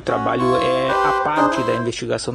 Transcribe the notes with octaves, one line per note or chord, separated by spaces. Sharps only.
C#4 F#4
E4 F4 C#6
G4 B4 C5
D4 D#4 G#4 C5
E4 C5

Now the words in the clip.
Trabalho é a parte da investigação